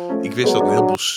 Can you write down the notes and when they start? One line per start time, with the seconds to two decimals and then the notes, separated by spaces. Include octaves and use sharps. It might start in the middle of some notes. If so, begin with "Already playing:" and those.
Already playing: F3
0.09 A3 C#4
0.44 F#3 G#3 B3
0.60 B3 D4
0.77 D4 F#4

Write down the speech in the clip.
ik wist dat een heleboel